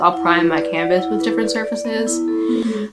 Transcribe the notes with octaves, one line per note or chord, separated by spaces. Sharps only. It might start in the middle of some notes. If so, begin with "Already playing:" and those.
Already playing: F#5
E4
B4
D5
F#5
E4
B4
D5
D5
B3
E4
A4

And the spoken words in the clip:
I'll prime my canvas with different surfaces. Mm-hmm.